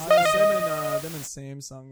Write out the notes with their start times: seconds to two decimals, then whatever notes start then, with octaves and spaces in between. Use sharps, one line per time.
0.10 D#5
0.18 F5
0.25 D#5